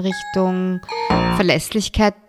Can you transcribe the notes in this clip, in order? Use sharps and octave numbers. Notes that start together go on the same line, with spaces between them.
G#5 G#6
A#4 A5 A#5
A#1 A#5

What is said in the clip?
Richtung Verlässlichkeit